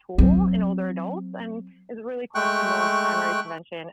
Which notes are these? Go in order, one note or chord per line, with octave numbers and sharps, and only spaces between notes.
F#3 C4
G#3 A3 G5 C#6 F#6